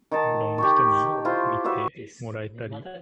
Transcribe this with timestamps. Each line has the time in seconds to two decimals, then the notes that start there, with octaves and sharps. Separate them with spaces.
0.11 D#3 D#4 A5
0.58 G4 G5 C#6
1.25 E4 F4 C5
1.64 F#4 B4 C#5 E5